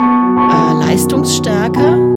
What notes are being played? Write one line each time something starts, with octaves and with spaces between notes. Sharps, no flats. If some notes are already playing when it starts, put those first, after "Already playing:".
Already playing: B3 A5 C#6
F#3
A5 C#6
D#3
F#2
D#3
F#3
B2 G#5 B5